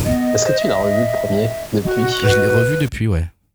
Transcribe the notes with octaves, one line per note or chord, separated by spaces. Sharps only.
B3 D#5
C5
E5
F#4 D#5
B4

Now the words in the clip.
Est-ce que tu l'as revu le premier depuis? Je l'ai revu depuis, ouais.